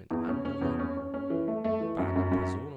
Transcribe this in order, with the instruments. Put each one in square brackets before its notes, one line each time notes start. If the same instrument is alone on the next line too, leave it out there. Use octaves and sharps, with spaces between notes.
[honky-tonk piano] E2
C#4
C#4
E2
C#4
C#4
C#4
E3
A3
A3
E3
F#2
F#2
F#2